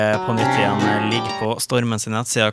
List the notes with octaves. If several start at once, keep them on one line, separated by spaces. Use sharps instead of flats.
F#3
C3 C#4 D4
A3
F3 C#4 D#4 F#4
G3 G5 D6
C#5 A#5